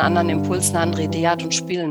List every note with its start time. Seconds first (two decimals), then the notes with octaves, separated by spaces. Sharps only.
0.02 G2
0.28 D3
0.56 G2
0.83 G2
1.09 E3
1.37 C4